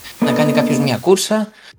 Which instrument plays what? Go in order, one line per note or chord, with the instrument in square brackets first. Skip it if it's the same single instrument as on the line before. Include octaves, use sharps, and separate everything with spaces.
[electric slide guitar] A#3 B3 D4 A4 B4 D#5